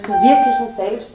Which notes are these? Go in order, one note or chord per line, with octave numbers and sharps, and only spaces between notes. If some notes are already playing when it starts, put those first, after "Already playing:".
G5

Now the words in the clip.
Verwirklichen selbst